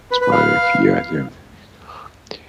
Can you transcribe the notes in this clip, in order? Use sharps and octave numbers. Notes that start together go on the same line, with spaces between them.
B4
B4
F5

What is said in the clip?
2, 4, 7.